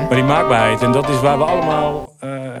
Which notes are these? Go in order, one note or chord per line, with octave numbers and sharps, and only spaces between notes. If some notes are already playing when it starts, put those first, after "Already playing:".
Already playing: C3 A3
D4 F4
F4
D#4 G4
D#4 G4
D#4 G4
D4 F4
A#3
A3 C4
C4
A#3 D4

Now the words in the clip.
Maar die maakbaarheid, en dat is waar we allemaal eh